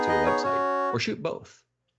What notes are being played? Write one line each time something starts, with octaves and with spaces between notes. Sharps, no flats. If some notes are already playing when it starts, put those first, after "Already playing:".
Already playing: B3 D#4 G#4
D#5
C#5
C#4 F#4 C#5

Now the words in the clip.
to a website or shoot both.